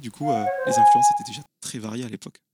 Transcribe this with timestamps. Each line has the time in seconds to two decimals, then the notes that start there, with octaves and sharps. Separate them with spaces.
0.22 F5
0.34 F#5
0.45 C#5
0.57 C5
0.69 G#5